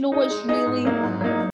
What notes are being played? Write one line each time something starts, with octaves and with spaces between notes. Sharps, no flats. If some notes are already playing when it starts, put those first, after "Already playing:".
D#4 G#4 D#5
G#3
D#4 G#4 D#5
G#2
F#3 A#3 D#4
G#2
F#3 A#3 D#4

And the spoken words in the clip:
know what's really